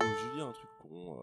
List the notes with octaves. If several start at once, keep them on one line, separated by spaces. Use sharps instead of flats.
A4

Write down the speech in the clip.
Oh, je dire un truc con.